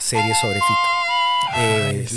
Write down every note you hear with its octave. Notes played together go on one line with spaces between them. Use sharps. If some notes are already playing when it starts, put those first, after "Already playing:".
F5 A5
A5
C6
B5
G5
E5 A5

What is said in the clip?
serie sobre Fito. Eh, Ay,